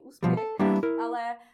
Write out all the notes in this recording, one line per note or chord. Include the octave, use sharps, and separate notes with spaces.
B2 F3 G3
A4
G3 A#3 B3 D4 E4 G4
E4 A#4